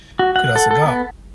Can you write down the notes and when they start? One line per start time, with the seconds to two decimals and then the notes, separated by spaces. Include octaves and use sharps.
0.19 F#4
0.36 F#5
0.56 A4
0.71 A4
0.86 B3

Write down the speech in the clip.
クラスが